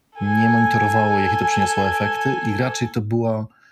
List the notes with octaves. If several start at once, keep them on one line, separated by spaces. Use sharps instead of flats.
A4 G#5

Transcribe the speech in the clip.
nie monitorowały, jakie to przyniosło efekty i raczej to była